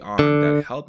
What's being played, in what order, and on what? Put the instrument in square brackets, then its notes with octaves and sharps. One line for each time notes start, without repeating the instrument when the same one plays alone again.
[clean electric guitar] D3